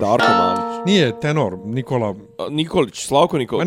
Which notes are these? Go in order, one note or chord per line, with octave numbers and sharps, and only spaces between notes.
A#3 A4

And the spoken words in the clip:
Darko Manić. Nije tenor, Nikola... A, Nikolić, Slavko A Nikolić.